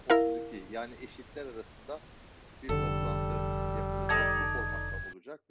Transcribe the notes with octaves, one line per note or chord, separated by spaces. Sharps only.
E4 A#4 F5
F1 D3 G3 A4
D#4 A4 D5 G#6